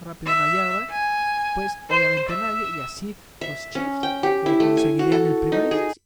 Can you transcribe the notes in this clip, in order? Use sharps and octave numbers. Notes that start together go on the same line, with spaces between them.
E5
G#5
C5
E5
E5
C#4
G5
G4
E4
A3
G#5
F#4
A4
D#4
G#4